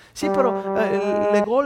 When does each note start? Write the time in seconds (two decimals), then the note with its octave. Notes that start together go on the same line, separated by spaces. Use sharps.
0.23 G3
0.64 G3
1.03 G#3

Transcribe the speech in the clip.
Sí, pero eh, le,